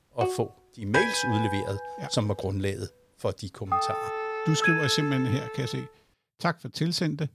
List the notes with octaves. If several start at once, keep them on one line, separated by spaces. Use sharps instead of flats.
F#4
B4 G#5 B5 G6
A4 G5 D#6
E6 G#6 D#7